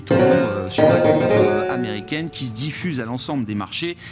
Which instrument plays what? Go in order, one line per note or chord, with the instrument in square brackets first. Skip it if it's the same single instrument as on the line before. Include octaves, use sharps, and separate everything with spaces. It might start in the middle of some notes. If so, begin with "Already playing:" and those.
[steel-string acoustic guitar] F3
F#3
F3
D#3
F3
D#3
F3
G#3
F#3